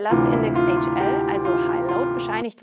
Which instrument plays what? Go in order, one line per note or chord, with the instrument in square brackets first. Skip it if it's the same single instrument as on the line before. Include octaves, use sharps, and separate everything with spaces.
[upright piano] D2 C3 E3 F4
E4
F4
F4
G4
F4
F4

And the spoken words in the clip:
Lastindex HL, also High Load, bescheinigt